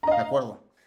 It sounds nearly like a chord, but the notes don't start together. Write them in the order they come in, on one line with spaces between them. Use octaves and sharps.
A#5 D#5 F5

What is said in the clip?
De acuerdo.